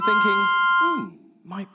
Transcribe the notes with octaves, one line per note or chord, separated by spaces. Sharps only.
C6 F6